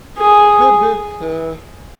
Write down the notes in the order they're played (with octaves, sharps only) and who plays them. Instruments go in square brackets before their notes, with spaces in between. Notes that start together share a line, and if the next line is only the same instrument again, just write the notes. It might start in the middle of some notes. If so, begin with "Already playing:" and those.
[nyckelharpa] G#4